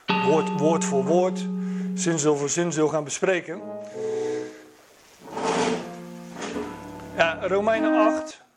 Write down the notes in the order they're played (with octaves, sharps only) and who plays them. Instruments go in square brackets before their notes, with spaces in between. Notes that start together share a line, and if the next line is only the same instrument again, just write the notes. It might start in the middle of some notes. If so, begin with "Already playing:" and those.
[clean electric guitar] F#3 G4 G#4 A5
[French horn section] A2 G#3 D#4
G#2 B2 A4
[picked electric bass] F3 [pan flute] A#3
[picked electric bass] D1 B3 [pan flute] D4
[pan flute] C4 [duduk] D#4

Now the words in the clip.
woord, woord voor woord zinzil voor zinzil gaan bespreken. Ja, Romeinen 8.